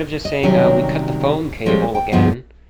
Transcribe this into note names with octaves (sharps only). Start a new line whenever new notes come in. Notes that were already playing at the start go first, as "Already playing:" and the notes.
D#5
C3 D#3 F#3 G3 C#4
F3 G3 G#3 C4 C#4
G5
D2 G2 B2 F3 G#3 B3